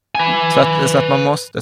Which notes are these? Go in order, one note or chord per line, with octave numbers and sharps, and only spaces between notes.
B4 G#5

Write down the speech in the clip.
Mm. Så, att, så att man måste